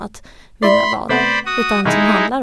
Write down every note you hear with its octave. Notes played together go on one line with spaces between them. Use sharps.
E4 D5 B5 C6
C3 A3 B3 C5 D5 B5
F#4 D#6
B2 D#3 G3 G#3 D#4 E4